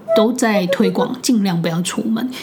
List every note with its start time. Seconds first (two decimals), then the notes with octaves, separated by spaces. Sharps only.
0.08 E5
0.54 D#5
0.68 C#5
0.83 A#4
0.98 B4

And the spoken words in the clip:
都在推广，尽量不要出门。